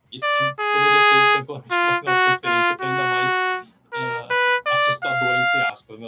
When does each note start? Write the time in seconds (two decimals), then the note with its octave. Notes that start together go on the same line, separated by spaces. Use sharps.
0.23 D5
0.61 G#4
1.71 F4
2.08 F#4
2.46 F4
2.82 F#4
3.93 A#4
4.31 B4
4.67 D5
5.05 F5